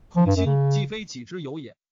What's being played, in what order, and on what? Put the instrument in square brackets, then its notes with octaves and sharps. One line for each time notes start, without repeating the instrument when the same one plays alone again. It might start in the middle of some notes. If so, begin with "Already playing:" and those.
[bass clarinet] F3
G2
F#2
C#3